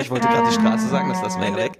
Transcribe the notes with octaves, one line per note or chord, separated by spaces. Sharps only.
A#3
A3
F#3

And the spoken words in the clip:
Ich wollte gerade die Straße sagen, das lassen wir ja weg.